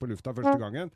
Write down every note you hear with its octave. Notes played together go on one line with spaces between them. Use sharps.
C#4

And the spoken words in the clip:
på lufta første gangen.